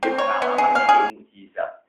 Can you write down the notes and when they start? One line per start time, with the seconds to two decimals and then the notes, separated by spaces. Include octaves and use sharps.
0.03 C4
0.18 C#5
0.42 B3
0.58 G#4
0.75 F5
0.89 G#4